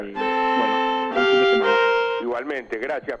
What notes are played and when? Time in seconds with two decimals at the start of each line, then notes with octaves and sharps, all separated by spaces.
0.16 C4 A4
1.14 G4 F5
1.63 A#4 C5